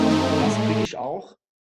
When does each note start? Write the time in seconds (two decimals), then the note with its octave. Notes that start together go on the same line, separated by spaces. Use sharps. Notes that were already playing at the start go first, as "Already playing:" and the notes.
Already playing: F#2 D#3 A3 C4 D#4
0.11 A3
0.40 A2 G#3